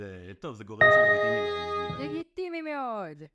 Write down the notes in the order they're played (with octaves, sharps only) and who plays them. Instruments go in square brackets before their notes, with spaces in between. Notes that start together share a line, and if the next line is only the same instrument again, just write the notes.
[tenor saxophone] G#4 [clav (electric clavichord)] D#5 [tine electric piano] A#6